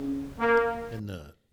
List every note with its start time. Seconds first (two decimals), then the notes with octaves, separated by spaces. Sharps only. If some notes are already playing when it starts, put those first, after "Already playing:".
Already playing: C#3
0.40 A#3